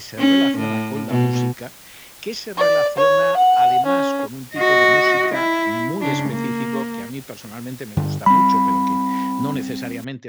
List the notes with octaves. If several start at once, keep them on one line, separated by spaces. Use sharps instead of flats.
C#4
A2
B2
D5
C#5
F#5
C#4
F#4 D#5
E4
C#3 D4
A#3
G2 D3
G3 C4 B5